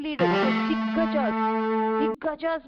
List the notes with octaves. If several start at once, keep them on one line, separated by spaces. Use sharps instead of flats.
F3
G3
A3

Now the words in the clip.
leaders you know diggajas Diggajas